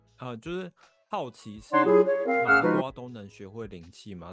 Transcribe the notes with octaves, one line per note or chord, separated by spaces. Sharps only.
D4 D#4 C#5 D5 F#5 C6
F#3 E4 F4 G4 G#4
C#5
C4 A#4 F5
C#4 G#4 F5 F#5 E6 F6
F3 G#3 D#4 F4 F#4 B4